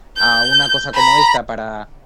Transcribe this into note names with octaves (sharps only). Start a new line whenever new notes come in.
G6
A#5 B5